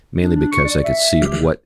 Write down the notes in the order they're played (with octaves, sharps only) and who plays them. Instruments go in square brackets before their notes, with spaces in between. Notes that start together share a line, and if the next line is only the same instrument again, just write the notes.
[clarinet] D4
D4
C#6
D5
E5
G4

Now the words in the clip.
mainly because I could see what